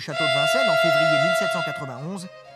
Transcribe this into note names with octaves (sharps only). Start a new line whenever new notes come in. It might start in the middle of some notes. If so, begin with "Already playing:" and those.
E5 F5